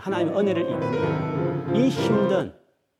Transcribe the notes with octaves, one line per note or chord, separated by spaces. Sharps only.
A2 F#3 D5
D#5
D5
A2 F#3 C#5
C5
C2 C3 D#3 F#3 B4
B4
A#4
C2 C3 D#3 F#3 A4
D2 C#3 F3
D2 C#3 F3
C#2 C3 E3 G3 A#4
C5